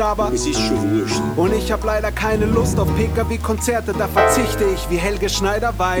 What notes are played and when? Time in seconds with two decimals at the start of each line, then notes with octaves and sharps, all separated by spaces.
0.21 B2
0.55 A2
1.10 D2
2.23 G1 D#2 D#3 F#3
4.17 A4 C5 D#5 E5 F#5 G5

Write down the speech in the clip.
aber es ist schon wurscht. Und ich hab leider keine Lust auf PKW-Konzerte, da verzichte ich wie Helge Schneider, weil